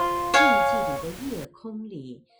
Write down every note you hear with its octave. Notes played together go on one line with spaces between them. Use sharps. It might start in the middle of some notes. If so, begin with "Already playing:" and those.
Already playing: F4 C5 F5
C#5 F5 G#5